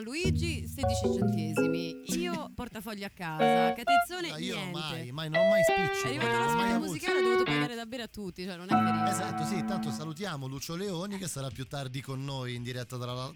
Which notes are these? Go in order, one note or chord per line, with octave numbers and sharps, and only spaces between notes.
E2 G2 D#3 A#3
D#2 G#2 C#5 F#5
A#3 F#4 G4 B4
A#2 G#3 F5
C4 G#4 B4 F6 E7
F#3 B3
A#3 C#5 F#5
F5
E5
G4
A#3
F#4
D3
A2 F#5 E6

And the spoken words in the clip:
Luigi 16 centesimi, io portafoglio a casa, Catezzone No, io niente. mai, mai, non ho mai spicci. È arrivato ho l'ospite musicale, ha dovuto pagare da bere a tutti, cioè non è carino. eh. Esatto, sì, tanto salutiamo Lucio Leoni che sarà più tardi con noi in diretta dalla,